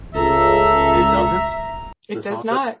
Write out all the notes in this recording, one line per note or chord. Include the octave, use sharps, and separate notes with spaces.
C#2 A4 E5 A#5